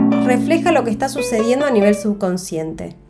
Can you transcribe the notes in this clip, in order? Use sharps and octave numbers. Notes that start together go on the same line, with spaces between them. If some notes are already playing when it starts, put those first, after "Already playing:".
Already playing: B2 A3 C#4
D5
B4
C#5
D5
D5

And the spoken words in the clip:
refleja lo que está sucediendo a nivel subconsciente.